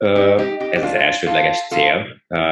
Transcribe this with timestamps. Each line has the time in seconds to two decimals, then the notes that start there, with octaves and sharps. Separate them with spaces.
0.16 D#4 G4
0.39 D#4 G4
0.60 D#4 G4
0.76 G4
0.83 D4 F4
1.27 F4 A4
1.71 F4 A4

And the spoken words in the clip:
Ez az elsődleges cél,